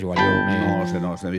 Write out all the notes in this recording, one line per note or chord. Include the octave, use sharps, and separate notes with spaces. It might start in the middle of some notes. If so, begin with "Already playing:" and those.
G1 G5 A5 B5
F3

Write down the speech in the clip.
Igual yo me. No sé, no sé.